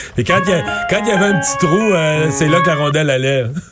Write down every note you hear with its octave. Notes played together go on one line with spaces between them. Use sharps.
C#5
G#3
F5
G#3
G5
C#4
C#5
B4
C#3
C#5
D5